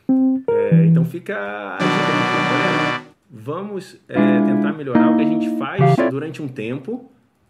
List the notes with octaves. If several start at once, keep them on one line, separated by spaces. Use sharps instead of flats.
C4
A#4
E3
B2 D#3 F#3 D4 D5
G#3 D4 E4 F4
A#3 D#4 E4 D#5
C#3 E3 G4 F5
C4 E4 F4 A4 C#5 D5